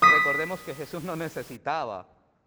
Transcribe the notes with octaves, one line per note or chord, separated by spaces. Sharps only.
D#6 B6